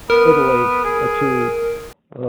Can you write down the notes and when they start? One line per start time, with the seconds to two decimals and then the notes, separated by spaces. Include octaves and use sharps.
0.10 B3 A#4
0.84 G#4